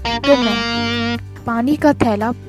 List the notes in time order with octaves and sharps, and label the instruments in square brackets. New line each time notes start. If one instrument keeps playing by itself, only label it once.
[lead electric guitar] A#3
C#4
B3
A#3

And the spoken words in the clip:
तो मैं पानी का थैला